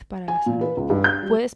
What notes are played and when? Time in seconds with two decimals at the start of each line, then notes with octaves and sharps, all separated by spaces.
0.28 G#5
0.46 A#2
0.61 B4
0.77 C#2
0.90 G2
1.04 G6
1.23 G3